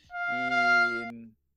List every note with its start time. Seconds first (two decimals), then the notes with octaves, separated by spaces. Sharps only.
0.12 F5
0.50 F5